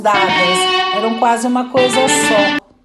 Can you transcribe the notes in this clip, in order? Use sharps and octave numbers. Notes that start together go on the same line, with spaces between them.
F#4
D#4
F#4
G4
A4
D4
D4
D4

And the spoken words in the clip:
dadas, eram quase uma coisa só.